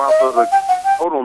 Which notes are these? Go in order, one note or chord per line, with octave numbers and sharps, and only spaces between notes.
D#5
E5
F5
G5
F#5
G5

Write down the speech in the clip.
off as a total